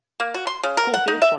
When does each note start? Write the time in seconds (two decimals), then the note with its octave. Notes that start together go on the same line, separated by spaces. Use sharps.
0.20 A#3
0.34 F#4
0.47 C6
0.63 C#3
0.77 A#4
0.94 F#5
1.08 D#4
1.22 E5